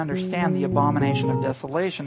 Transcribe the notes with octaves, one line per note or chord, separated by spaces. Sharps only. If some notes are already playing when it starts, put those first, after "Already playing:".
F#3
F#3
A#2
C3 G#4
A#4
C3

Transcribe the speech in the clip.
understand the abomination of desolation,